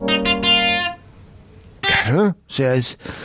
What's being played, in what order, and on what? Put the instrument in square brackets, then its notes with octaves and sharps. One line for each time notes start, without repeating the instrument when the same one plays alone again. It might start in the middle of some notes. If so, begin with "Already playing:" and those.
Already playing: [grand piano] G3 A#3 C#4
[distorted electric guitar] D#4
F4
F4
G4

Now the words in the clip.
Claro, o sea, es,